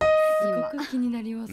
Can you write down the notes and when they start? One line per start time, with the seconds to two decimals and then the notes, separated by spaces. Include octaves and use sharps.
0.01 D#5